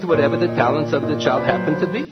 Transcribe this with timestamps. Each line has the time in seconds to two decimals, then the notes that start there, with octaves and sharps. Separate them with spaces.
0.09 D5
0.13 A#2 C#5
0.48 D#5
0.57 A#2 D5
1.03 A#2 D#5
1.25 D5
1.37 B4
1.47 F#3 C5
1.70 B4